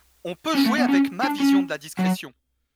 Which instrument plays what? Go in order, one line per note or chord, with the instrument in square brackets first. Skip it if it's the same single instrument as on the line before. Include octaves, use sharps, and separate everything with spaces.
[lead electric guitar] C#4
A3
B3
C#4
D4
C#4
F#3